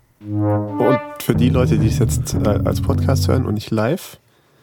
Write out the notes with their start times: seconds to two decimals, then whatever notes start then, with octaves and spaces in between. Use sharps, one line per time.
0.23 G#2
0.70 D4
1.34 F#2 D#3 A3
1.55 E2 A2 D#3
1.77 D#1 D2 B2 D3
2.32 E1 G2 C#4
2.88 F#2 D3 B3